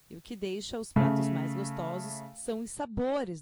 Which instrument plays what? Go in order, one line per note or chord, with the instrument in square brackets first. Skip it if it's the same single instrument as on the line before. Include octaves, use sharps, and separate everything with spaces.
[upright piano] C#3 A3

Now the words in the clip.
E o que deixa os pratos mais gostosos são os sabores